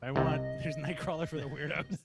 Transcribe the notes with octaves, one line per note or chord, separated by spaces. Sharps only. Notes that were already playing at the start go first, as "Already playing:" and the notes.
C2 C3 D#5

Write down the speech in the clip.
I want there's Nightcrawler for the weirdos.